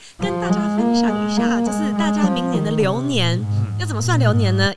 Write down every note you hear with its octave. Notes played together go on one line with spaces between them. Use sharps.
F3
G#3
A#3
G#3
A#3
G#3
G#3
F3
D#3
C3
A#2
G#2
G#2
A#2
G#2